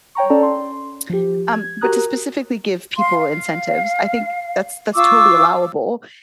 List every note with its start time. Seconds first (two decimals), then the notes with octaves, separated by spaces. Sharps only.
0.15 C#5 G5 A#5 C#6
0.30 C#4 A4 D5 G5 A5 A#5
0.43 C6
1.10 F3 G4
1.52 G#6
1.81 F#4 G4 A#4 A#5 D#6 F#6
2.98 F5 C6
3.18 F5
4.95 F4 C#6 D6 E6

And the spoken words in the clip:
Mm. Um, but to specifically give people incentives, I think that's that's totally allowable,